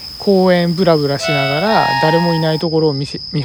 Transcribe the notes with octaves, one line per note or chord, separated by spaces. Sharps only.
E5 F#5
G#5 A#5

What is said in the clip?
公園ブラブラしながら誰もいないところを見計